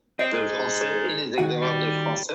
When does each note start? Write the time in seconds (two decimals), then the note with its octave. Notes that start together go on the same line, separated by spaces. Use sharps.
0.19 C4 D#5
0.33 G#2
1.38 D#3 F#4 F#5
1.62 G3